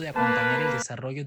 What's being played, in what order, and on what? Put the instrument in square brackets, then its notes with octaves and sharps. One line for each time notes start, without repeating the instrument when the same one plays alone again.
[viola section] A#3 [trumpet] B4 [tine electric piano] A5